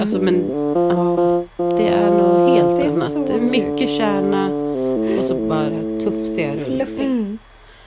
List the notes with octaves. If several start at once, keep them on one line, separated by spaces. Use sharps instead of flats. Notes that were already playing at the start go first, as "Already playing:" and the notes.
G2
G2
C3
D3
F3
F3
F3
F3
D3
F3
D3
D3
C3
A2
C3
C3
A2
A2
D3
C3
G2
A2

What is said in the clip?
Alltså men ja, det är något helt Det är annat. så Det är mycket kärna och så bara tufsiga runt. Mm.